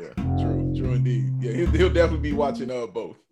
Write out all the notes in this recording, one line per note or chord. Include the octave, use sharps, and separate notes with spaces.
F1
C3
D1
A#3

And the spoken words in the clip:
Yeah, true, true indeed. Yeah, he'll, he'll definitely be watching uh both.